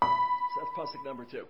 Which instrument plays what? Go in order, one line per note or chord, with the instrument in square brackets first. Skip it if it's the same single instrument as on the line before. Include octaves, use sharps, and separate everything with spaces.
[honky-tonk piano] B5